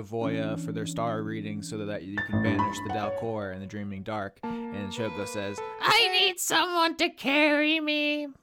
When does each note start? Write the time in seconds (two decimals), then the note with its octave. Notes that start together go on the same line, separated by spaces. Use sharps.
0.21 E3 C#4 D4
2.18 A6
2.33 A1
2.45 G2
2.59 B5
2.89 F#5
3.03 C#5
4.43 A#3 A5
4.96 B4
5.58 A4
5.98 F#4